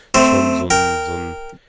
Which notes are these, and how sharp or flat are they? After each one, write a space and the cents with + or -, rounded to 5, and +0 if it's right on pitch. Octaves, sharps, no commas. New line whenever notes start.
A3 +0 C4 -20 C5 +0
A#4 -10 G5 +0